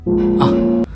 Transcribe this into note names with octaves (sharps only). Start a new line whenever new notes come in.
A#2 F3 G#3
F3 A#3 C#4 F4